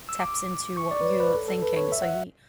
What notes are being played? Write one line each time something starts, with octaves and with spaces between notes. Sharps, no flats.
E6
D6
C#6
D5
B4
C#5
B4
A4
A4
B4
C#5
E5
F#5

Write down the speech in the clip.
taps into what you're thinking so he